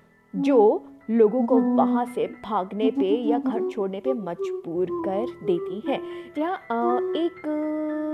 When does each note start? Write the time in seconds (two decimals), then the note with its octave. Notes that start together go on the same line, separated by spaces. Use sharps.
0.35 C#4
1.38 A#3
1.50 C4
1.59 B3
2.82 C4
2.96 C#4
3.09 D4
3.24 D4
3.33 C#4
3.44 C4
3.53 F#4
4.05 G4
4.39 G4
4.46 F#4
4.87 F4
4.99 E4
5.12 F4
5.43 G#4
5.56 G4
5.69 F#4
5.83 E4
5.90 F4
6.82 F4
6.92 F#4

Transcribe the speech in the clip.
जो लोगों को वहाँ से भागने पे या घर छोड़ने पे मजबूर कर देती है। जहाँ एक